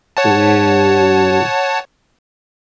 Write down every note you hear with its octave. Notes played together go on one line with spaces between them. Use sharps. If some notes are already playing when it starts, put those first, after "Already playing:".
C#5 F#5 A5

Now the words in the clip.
eh,